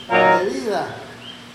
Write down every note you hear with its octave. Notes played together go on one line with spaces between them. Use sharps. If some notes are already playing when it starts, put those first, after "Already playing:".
A#2 F#3 A#3 D#4 A#4